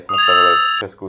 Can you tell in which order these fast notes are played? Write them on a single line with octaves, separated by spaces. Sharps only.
D#6 F7 G#6 A6 E6